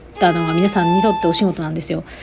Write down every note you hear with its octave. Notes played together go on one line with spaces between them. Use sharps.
G#4
A5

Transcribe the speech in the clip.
たのが皆さんにとってお仕事なんですよ。